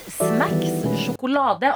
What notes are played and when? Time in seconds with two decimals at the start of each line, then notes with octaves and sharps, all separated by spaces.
0.20 E3 G3 F#4 A4 D5 E5
0.48 D#3 E3 G3 B3
0.84 B2 G#3 A3 C#4 B4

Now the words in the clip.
Snacks, sjokolade.